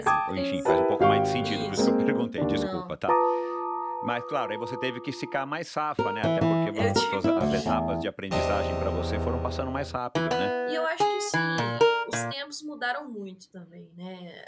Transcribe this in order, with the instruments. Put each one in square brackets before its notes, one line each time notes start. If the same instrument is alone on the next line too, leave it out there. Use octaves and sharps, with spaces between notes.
[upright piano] G5 A5 D6 D#6 G#6
C#4
E4 G4 A#4 B4 A5
G#1 G4 F5 G5 C#6
G#3 A#3 C4 C5
D#2 D4
[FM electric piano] F4 B4 A5 A#5 D6 D#6
[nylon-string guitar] A#4
E3
E3
G2
A#4
E4
D2
E2
[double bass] E2 [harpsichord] C3 D4 D#4
[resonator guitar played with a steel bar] E3
B3
G#4
E3
A#2
A#4
A#2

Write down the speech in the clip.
10 13. Enfim, faz um pouco mais de sentido, por isso que eu Isso. perguntei, desculpa, Não. tá. Mas claro, aí você teve que ficar mais safa, né? Até porque vo- tive as etapas de aprendizagem para você foram passando mais rápido, né? E eu acho que sim, os tempos mudaram muito também, né?